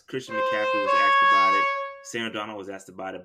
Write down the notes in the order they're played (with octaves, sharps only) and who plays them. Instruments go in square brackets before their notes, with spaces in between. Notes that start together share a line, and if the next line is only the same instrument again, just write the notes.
[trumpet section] C5
C#5